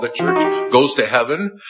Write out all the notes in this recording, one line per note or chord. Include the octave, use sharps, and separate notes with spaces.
F3
F#4
D#4
G4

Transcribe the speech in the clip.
the church goes to heaven.